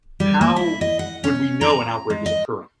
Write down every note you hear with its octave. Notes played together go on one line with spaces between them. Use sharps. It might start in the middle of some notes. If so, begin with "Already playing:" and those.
G3
A#3
E4
D#5
F#5
C#4
A#5
G#3
D#5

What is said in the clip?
how would we know an outbreak is occurring?